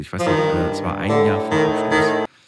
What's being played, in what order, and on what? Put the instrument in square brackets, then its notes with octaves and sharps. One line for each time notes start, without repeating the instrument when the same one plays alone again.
[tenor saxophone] F3
[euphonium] G2 [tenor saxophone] D#3
[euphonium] A2 [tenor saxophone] D3
[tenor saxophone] D#3
D#3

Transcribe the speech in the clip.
ich weiß noch, äh, es war ein Jahr vor Abschluss